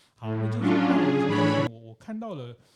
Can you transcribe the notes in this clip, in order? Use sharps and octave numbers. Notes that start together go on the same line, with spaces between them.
A2
F#3 C#4 D4 F4
G#4
A2 E3 D4 C#5 B5